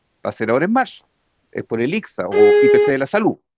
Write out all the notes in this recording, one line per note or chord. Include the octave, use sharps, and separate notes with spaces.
G#4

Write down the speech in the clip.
va a ser ahora en marzo, es por el ICSA o IPC de la salud,